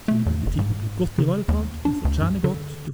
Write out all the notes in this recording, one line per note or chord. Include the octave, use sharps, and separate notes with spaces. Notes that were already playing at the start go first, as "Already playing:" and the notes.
A3
E2
F#1
G#2
C#3
D#2
D4
D2
G2
D3